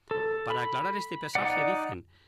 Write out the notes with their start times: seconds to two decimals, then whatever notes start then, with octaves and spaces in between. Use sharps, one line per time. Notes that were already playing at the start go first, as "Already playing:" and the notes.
0.11 A4
0.50 B5
1.35 D#4 D5 F#5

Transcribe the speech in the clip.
para aclarar este pasaje dicen